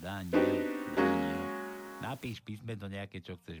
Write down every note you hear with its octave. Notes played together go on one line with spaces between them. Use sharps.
B3 C4 D4 D#4 F#4 G4
F#3 G#3 A#3 C#4 F#4